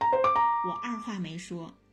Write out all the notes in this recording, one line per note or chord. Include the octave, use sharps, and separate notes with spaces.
A#5
C5
D6
A#5